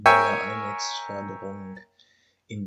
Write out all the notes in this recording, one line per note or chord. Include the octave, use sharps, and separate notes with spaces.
A#4 C#5 E5 G5 G#5